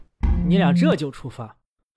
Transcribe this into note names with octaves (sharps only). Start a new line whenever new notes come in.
F3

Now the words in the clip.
：“你俩这就出发，